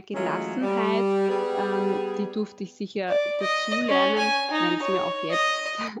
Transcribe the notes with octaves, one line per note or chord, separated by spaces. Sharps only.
E3 F#3 G#3 A3 C#4 F4
G3
G3 B3 G#4
D5
D#5
C#4
G#5
D#4
C#5
D#5